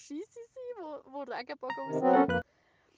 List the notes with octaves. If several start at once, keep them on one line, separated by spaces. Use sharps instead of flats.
A#5
C3 D#3
F#3 B3 C4
C#4 A4 F#5
F2 A#3 B4 F#6